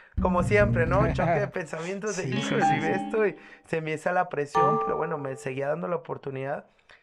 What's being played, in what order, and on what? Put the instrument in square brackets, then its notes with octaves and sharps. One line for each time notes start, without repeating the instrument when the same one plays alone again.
[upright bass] F#3
A2
A#1
C2
C#3
[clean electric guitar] G#3 C#4
[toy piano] D4 D#4 G5
[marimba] A4 G5 A#5 D6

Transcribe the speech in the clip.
como siempre, ¿no? Choque de pensamientos de, híjoles, y esto y se hizo la presión, pero bueno, me seguía dando la oportunidad.